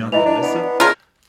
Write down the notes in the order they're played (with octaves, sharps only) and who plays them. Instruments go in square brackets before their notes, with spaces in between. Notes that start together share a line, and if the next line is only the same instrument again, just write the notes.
[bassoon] E3 [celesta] E4 D#5 F7
[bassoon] D4
B3
[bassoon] C#3 [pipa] F4 A#4